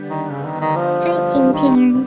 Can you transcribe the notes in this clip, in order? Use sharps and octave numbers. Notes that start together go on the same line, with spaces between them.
D#3
C#3
D#3
D#3
F3
D#3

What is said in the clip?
在今天，